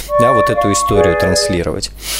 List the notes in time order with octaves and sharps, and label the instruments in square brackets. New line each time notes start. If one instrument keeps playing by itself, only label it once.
[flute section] D5 C#6
F5 C#6
G#4 B4 D5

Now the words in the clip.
Да, вот эту историю транслировать,